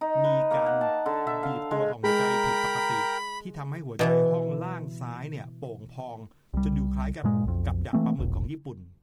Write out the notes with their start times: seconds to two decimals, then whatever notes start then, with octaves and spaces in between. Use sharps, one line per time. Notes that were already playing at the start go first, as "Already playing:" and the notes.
0.01 D#4
0.24 B4
0.50 A#3
0.66 F#5
0.81 A5
1.06 D3
1.27 E5
1.43 F5
1.71 G#3
2.04 G#3 A#4 G5 A#5 B5
3.99 B2 E3
6.54 C2 G3
7.24 G2 A#2 G#3
7.44 B1 F2
7.93 E3 A3 A#3 C4
8.18 E1 A#1